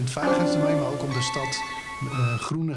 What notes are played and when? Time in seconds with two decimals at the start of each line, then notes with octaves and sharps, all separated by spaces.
0.22 C#3 C4 D4 F4 F#4 D5
1.11 A5 C#6 B6
1.62 C#6
2.10 D#6 E6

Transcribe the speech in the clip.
het veiligheidsdomein, maar ook om de stad eh, groener